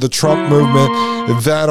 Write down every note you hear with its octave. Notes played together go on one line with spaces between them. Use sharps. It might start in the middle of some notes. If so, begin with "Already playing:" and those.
F#3 E4
A#3 C6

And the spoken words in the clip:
the Trump movement, that